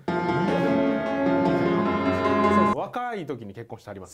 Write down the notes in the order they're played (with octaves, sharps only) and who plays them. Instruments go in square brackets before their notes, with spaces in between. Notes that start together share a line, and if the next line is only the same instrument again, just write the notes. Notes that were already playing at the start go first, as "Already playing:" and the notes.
[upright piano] F3
F3
C#4
A3
C#4
C#4
F3
F3
G#3
F#2
F#2
G#3
G#3